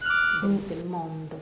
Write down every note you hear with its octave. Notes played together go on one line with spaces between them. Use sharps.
D6 F6 F#6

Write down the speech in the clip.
del, del, mondo.